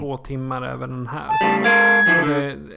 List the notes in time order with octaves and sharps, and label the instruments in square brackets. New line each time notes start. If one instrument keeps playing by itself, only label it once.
[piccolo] A5
[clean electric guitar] A2 C#3 G3
[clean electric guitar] G#3 A#4 F5 [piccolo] G#6
[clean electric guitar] E3 F3 E4
D3